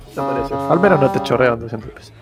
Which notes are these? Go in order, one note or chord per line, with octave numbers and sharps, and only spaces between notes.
C#3
C#3
G3
C#3